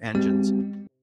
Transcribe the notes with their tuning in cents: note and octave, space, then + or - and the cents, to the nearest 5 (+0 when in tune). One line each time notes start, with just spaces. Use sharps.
G#3 -45 C4 -15 G4 -35